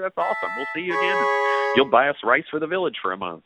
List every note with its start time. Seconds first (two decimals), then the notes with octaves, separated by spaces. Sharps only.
0.19 E5 A5
0.90 G#4 C#5 B5 C#6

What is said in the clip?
That's awesome. We'll see you again, and you'll buy us rice for the village for a month.